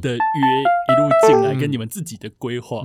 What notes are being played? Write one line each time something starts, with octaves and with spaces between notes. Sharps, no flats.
A5
A5
F5
E5
E5
A4
G4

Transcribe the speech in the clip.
的约一路进来，嗯。跟你们自己的规划。